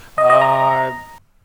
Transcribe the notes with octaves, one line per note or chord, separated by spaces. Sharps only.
D#5
D#5
A#5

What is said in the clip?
А,